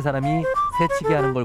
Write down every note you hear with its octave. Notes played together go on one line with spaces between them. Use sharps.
F5
C5
D6
B5
C#5
A4
G4